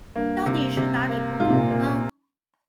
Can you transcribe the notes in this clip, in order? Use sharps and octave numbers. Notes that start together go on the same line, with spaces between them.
G2 A#3
C3
C3
A#3
G#2 F4
C3
A#2
A#2 A#3
A#2